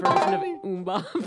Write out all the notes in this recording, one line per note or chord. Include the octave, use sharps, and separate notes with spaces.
C4
E4
G4
D#4
G4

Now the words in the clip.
version of. Oomba.